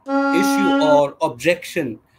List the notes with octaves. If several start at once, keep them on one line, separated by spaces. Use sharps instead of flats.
C#4